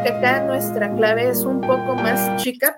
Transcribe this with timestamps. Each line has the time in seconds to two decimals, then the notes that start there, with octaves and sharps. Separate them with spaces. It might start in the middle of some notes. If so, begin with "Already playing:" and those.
Already playing: A#2 G#3 D#5 F5
0.22 A#2
0.57 G#3
0.92 A#2
1.27 G3 A#3
1.63 A#2 G5
1.98 G3 A#3 G5